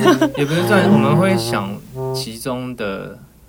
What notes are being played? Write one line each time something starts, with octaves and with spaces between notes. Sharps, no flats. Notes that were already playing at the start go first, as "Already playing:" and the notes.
Already playing: C3
A#2
C3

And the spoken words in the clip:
也不是赚，我们会想其中的